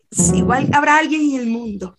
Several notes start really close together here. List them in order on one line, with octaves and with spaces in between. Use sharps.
F3 E2 F#3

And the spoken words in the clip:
igual habrá alguien en el mundo.